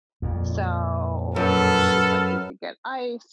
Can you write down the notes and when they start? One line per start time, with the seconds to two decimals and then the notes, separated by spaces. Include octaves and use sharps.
0.22 F2 A#2
1.36 F#2 A4 B4 F6